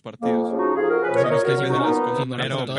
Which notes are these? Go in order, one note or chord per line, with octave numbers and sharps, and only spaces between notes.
F2 A#3
A#3
C#3 F3
D#4 F#4
F2 F4 G#4
F#4 A#4
C#3 F3 G#4 B4
A#4 C#5
D#5
A#2 A#4 C#5
F#4 A#4
F#3
D#4 F#4
C#4
A#2 B3 D#4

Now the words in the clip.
partidos. No, sino pues que hay si veces fuera- las cosas si no fuera Pero- todos